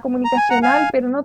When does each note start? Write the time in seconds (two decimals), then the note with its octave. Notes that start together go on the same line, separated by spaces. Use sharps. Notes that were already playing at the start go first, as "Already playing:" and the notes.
0.25 A#5
0.37 G#5
0.50 F#5 A#5
0.63 F5 G#5